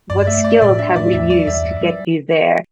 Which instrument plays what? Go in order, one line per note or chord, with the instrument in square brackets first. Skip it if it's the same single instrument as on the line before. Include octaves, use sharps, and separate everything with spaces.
[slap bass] G2 [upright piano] D5
[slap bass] A3 [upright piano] E5
[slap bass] G2 [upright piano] D5
[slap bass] A2 [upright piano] D5
[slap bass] D4 [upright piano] E5
[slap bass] A2 [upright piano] D5
[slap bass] E2 [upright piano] E5
[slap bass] G3 [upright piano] D5
[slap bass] E2 [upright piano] E5
[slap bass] G2
G3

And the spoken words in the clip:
What skills have we used to get you there?